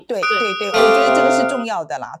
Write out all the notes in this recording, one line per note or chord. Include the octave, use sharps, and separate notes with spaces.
D#6 F#6 D7
A3 C4 G4 A4 F5
C3